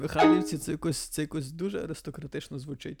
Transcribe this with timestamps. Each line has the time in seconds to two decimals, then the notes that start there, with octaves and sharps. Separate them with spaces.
0.19 D#4 G#4 F#5 G#5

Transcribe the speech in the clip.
Михайлівці це якось, це якось дуже аристократично звучить.